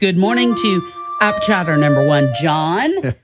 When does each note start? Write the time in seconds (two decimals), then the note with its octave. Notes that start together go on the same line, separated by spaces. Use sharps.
0.24 F4
0.50 D6
1.20 D#5
1.41 D6
1.72 D5
2.32 F5